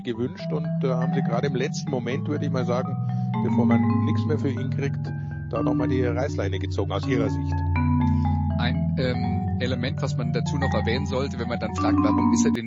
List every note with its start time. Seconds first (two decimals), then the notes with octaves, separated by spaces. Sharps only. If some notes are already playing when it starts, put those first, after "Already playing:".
Already playing: G3
0.15 G2
0.40 E3
0.65 E3
0.89 E3
1.02 F#3
1.13 D3 G3
1.37 G2
1.62 F#3
1.87 A2 G#3
2.12 A2
2.36 E3
2.60 F#3
2.85 B2
3.09 F#3
3.34 G#2 A3
3.48 A#3
3.53 A3
3.59 G#2
3.71 G#3
3.84 G#2
3.90 C4
4.08 G2
4.32 G2
4.57 D3
4.82 E2
5.07 E2
5.31 E2
5.56 D#3 D4
5.79 F#2
6.04 D#3
6.29 F#2
6.53 F#2
6.78 D3
7.03 D3 C#4
7.27 F2
7.52 F2
7.76 D3 B3
8.01 F2 A3
8.25 F2 G#3
8.50 E3
8.75 E3
8.98 G#2
9.14 F#3
9.24 F#2 G3
9.48 F#3
9.72 D3
9.98 D3
10.22 F3
10.46 F2
10.62 G3
10.71 G2 G#3
10.96 G2
11.21 F3
11.45 F#3
11.69 F#2
11.78 D4
11.88 C#4
11.94 F#3 C4
12.09 B3
12.18 G2 A#3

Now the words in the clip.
gewünscht. Und da äh, haben sie gerade im letzten Moment, würde ich mal sagen, bevor man nichts mehr für ihn kriegt, da nochmal die Reißleine gezogen aus ihrer Sicht ein ähm, Element, was man dazu noch erwähnen sollte, wenn man dann fragt, warum ist er denn